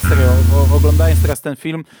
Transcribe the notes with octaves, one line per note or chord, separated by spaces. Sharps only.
E2 A2